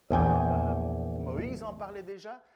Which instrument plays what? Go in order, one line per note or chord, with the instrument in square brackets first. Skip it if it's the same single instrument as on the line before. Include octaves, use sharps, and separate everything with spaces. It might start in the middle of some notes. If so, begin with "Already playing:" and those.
[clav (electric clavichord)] A#1 E2 G5 G#5